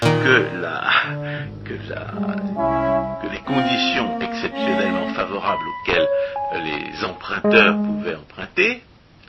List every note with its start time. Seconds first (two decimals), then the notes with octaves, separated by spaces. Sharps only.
0.02 A#2 D#3
1.04 D3
1.43 G#1
2.10 G3 G#3
2.57 C2 C#4 E4 E5
3.46 C4 F4
3.95 A#3
4.54 A3 C#4
5.48 B5
5.97 C#5
6.36 G#5
7.44 G#3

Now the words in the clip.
que les conditions exceptionnellement favorables auxquelles les emprunteurs pouvaient emprunter